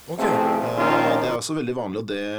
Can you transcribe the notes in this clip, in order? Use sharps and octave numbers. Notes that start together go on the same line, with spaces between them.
A1 F2 C3 A3 C4 G#4
A#1 D#2 D#3 C#4 F4 A#4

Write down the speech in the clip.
Ok. Uh, det er også veldig vanlig, og det,